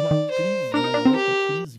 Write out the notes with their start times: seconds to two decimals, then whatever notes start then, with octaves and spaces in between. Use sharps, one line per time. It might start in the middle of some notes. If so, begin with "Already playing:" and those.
Already playing: D5
0.11 D#3
0.31 C5
0.74 D4 A#4
0.84 D#4
0.94 D4
1.05 C4
1.15 G4